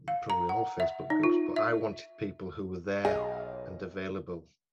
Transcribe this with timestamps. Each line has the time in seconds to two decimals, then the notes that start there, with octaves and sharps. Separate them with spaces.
0.08 F5
0.30 A#5
0.49 F#5
0.80 E5
1.10 D#4
1.23 F4
1.56 E5
3.05 B1 G#4 D#5 F5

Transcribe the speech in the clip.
probably all Facebook groups, but I wanted people who were there and available